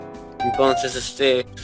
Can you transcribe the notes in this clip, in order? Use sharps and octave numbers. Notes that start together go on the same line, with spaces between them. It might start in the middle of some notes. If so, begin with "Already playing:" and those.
Already playing: C#3 E3 C4
G5
F#5
F5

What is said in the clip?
Entonces, este,